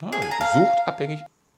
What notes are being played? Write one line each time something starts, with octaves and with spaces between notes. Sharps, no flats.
G#4
G#5
A#5
F5